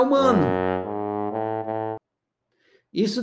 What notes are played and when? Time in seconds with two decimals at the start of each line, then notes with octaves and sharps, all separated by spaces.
0.19 F#2
0.86 G#2
1.32 A2
1.65 A2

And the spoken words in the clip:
humano. Isso